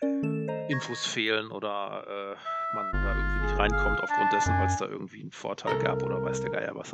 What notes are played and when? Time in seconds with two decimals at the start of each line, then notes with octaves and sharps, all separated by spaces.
0.02 C#4 A#4 D5
0.23 D#3 A3 A4 E7
0.48 C5 D#5 A#5
0.71 C#6 G#6 A#6
2.46 E5
2.93 G1 F4
3.42 G#4
3.72 F5
4.10 D4 A5
4.46 F#2 G#5
5.67 C2 A4 A#4 A#5